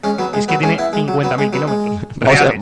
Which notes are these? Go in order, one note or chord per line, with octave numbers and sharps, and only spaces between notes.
G#3 C#4
F#3 B3
G#3
F#3 B3
G#3 C#4
B3 E4
G#3
F#3
F#3 B3
G#3
F#3 B3
G#3
F#3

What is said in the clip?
Es que tiene 50.000 kilómetros. Vamos a, reales.